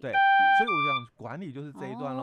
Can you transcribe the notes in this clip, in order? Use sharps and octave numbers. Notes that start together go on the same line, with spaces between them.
G5
D6